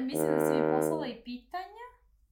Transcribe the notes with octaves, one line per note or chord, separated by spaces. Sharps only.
D#2